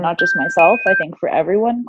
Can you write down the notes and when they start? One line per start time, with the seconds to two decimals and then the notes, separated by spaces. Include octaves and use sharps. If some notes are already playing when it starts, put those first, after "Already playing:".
0.19 G6
0.59 D#7
0.87 G6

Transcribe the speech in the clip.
not just myself, I think for everyone.